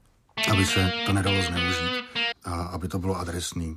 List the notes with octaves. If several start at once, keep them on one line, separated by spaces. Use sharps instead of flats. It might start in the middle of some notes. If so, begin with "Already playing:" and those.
A3
A3
A#3
A#3
B3
A#3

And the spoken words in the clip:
aby se to nedalo zneužít a aby to bylo adresní.